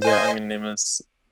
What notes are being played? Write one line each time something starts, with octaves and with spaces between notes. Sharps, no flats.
C5 D#5 G#5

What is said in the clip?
sehr angenehmes